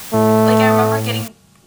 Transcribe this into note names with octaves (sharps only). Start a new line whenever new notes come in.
A2 A3